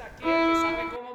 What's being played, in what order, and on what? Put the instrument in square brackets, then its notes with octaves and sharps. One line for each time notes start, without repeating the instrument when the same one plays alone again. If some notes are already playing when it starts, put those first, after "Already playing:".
[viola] E4